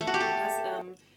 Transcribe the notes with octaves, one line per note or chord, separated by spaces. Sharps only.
A3
F#4
G4
A4